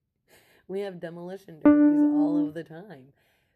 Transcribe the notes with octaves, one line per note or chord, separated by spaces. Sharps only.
D4